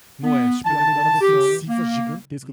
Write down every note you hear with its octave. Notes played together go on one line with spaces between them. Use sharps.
B3
A5
G4
A#3